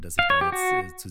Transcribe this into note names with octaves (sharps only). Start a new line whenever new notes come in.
F5
C#5
G4
F#4